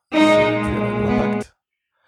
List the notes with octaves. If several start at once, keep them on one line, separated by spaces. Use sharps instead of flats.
A#2 G#3 D#4
B3